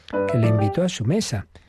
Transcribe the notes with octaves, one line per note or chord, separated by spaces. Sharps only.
G2 B4
E5
F3 A3 D5
G4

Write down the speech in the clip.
que le invitó a su mesa.